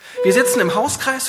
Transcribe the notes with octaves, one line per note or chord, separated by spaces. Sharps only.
B4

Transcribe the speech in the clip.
Wir sitzen im Hauskreis